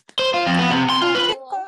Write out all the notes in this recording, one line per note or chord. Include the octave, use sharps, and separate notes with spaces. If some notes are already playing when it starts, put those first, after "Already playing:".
C5
F4
F2
B3
C3
C6
F4
B4